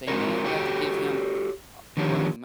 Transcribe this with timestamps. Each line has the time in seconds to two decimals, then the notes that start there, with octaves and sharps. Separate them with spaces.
0.08 G#3 C4 F#4 G#4 A#4 C#5
0.44 F#4 G4 A4 C#5 G5
1.97 D3 D#3 F3 G4 C#5